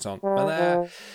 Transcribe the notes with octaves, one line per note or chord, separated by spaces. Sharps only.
G3
F3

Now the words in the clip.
Sånn. Men uh,